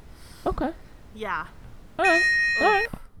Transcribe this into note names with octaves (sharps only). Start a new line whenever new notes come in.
A#6 D#7